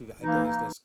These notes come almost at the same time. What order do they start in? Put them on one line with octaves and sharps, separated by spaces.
E3 D#4 A#3